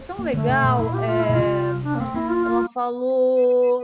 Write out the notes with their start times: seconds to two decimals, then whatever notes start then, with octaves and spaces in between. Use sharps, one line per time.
0.19 A#3
0.34 D3 A3
0.49 C3
0.64 A#2
0.79 A#2 E4
0.94 G4
1.07 F4
1.21 E4
1.29 A#2
1.34 C3 F4
1.85 D4
1.95 A#3
2.00 A3 C4
2.14 A#3 E4
2.30 F4
2.45 F4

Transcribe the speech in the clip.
tão legal. É, ela falou: